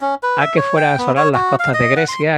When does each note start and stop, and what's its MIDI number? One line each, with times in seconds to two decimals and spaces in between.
0.01 0.15 61
0.23 0.39 71
0.40 0.55 76
0.57 0.76 73
0.76 0.98 79
0.98 1.13 59
1.17 1.29 73
1.34 1.56 66
1.59 1.70 77
1.74 1.94 75
1.96 2.05 78
2.08 2.22 84